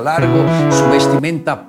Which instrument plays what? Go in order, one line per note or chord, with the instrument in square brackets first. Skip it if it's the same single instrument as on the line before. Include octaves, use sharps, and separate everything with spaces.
[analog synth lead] C#3
[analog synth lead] B2 [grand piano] E4
[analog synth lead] C#3
[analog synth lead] E3 [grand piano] E4
[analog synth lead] D3
[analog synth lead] C#3 [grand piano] B4